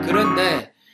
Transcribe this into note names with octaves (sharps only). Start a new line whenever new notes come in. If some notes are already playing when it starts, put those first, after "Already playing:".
Already playing: F#2 D#3 F#3
F#2 D#6
C#6
F#3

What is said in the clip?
그런데